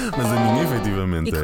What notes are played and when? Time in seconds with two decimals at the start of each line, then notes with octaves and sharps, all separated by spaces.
0.13 E2 A3 A4
0.24 G#3 G#4
0.37 B2 G3 G4
0.48 D#3 D#4
0.60 E2 D4
0.76 D4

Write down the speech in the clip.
Mas a minha, efetivamente, E que é.